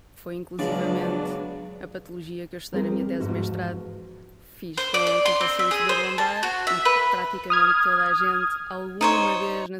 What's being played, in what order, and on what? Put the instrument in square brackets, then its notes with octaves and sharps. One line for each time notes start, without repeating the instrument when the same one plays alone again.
[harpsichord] C#2 C#3 D5 [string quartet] F#3 B3 [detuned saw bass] D4
[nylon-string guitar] E2 G3 C4 G#4 A#4 C5
E2 G#2 F3 F#4
[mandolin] C5
D5
D5
C6
C4
E5
G#4
C5
A5
F#4
E5
B4
[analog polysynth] D#6 F6 G#6
[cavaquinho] D#4 C5 C#5